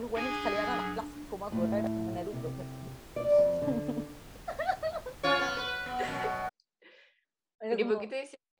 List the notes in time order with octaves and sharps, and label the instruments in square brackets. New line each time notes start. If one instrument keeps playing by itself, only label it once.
[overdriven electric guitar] F#2 G#5 [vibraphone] D4 [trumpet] G#4
[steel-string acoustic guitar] A2
C3
D5
F2
D3
[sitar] C#4 F4 C#5
B3
B4
B3
F#2 B2